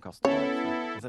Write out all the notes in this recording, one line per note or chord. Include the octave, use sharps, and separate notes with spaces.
B3 C#4 E4 A4 C#5